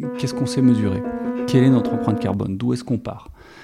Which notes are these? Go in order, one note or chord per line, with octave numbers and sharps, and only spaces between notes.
B3
B3
B3
B3
A#3
B3
B3
A#3
C#4
B3
A#3
B3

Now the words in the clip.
qu'est-ce qu'on sait mesurer? Quelle est notre empreinte carbone, d'où est-ce qu'on part.